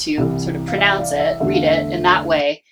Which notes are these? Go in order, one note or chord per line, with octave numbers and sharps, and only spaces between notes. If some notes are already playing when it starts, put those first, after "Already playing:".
C2 C3 E3
F5
E5
D5 F5
E5
E2 D3 A3 E5
F5
E5